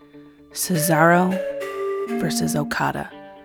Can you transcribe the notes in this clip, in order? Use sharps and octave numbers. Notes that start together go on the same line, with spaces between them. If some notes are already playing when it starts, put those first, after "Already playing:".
D5
C#5
G4
A#3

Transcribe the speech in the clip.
Cesaro versus Okada